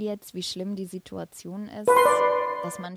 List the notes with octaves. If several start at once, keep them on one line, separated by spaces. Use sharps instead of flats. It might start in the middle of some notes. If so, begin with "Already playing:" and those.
B4
C6
D5